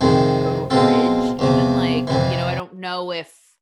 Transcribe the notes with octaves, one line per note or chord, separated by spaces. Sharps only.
F2 C3 D#3 G#3
B2 G#3 C4 F4 A4
E2 C3 F3
F2 C3 E3